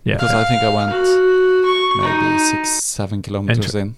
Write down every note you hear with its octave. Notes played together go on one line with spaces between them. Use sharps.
F5
F#4
C#6
D#4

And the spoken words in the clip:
Yeah, Because yeah. I think I went maybe six, seven kilometers in.